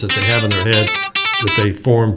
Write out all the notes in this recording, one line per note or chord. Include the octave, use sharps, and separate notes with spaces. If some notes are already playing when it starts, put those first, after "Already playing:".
C4
C4
D4
E4
F4
A4
G4
G4
A4
G4
E4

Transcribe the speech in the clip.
that they have in their head that they formed